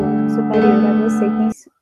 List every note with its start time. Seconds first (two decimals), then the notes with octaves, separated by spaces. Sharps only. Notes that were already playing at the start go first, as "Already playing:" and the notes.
Already playing: D2 D3 G3 A3
0.54 A3
0.61 B3